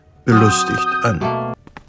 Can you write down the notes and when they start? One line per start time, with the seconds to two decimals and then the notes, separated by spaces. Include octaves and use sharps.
0.32 F#3 C4 D#6 G6
1.21 B2 A3 A#3